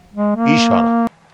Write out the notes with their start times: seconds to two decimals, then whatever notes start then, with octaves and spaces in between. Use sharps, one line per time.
0.14 G#3
0.36 A#3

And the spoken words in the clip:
Ishara.